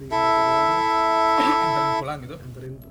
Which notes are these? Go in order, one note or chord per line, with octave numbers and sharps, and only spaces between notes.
E4 A4 E5